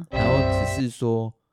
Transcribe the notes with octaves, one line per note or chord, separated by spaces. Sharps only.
B1 F#2 A#2 G3 C4 E5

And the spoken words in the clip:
嗯然后只是说，